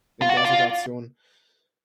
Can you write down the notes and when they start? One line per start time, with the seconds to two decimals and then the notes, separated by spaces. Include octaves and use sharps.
0.22 F4
0.29 F#4
0.37 D5
0.45 F4